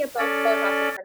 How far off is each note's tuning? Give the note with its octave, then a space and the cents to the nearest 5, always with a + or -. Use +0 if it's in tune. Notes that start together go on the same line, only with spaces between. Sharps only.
C#4 +20 A4 +0 D5 +15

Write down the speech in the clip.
to get both Botox for $10